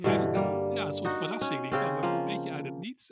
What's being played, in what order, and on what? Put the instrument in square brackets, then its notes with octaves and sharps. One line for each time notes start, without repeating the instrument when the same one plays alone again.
[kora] G2 B2 D3 E3
G3 A#3
D#4 F#4
C#4
C#3 C4 C#4
F3 A#3